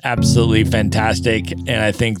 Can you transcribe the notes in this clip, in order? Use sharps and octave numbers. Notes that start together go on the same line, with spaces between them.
F2 A2 C#3 A3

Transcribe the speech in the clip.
absolutely fantastic. And I think